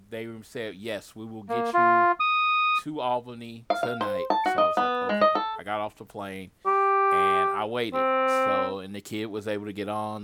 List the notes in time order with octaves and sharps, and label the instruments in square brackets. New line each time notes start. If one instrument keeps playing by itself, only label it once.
[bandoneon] A#3
F4
D#6
[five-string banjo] F5
F5
C5
A5
F#4
D#5
B3
G#3
D#5
A4
[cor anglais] G4
C4